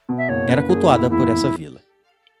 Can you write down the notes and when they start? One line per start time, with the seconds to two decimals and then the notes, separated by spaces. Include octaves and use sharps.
0.09 B2
0.17 E5
0.28 F#1 C#5
0.49 C#3 B4
0.69 F#1 G#4
0.89 F#1 E4
1.10 E2 E4
1.29 E2